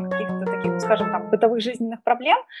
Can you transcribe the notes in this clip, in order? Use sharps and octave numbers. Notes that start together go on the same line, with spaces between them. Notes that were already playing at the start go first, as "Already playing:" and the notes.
Already playing: F#3
C#5
F#3
A#4
F3 A#4
A4
G#3 A4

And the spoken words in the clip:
каких-то таких, скажем, там, бытовых жизненных проблем,